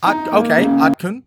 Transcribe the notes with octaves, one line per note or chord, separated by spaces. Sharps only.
D#4
A#3
C#3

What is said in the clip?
Ak- okay, Atkun.